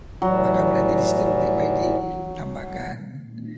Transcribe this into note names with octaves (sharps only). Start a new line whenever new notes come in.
A2 E3 F#3 G3